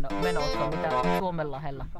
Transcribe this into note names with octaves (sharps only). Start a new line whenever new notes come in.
G2
A4
C4
A2
F2
B2
F2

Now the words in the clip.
menossa, mitä Suomenlahdella.